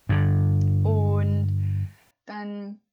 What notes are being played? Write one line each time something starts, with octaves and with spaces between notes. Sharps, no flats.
G2 D3